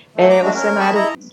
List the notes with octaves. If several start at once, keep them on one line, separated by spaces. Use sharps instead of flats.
F3 A3
A#5 D6
F#3 G#3 A3 D4 F#4
C#4 A#4
G#4 A5 B5 C#6
E4 D#5 A#5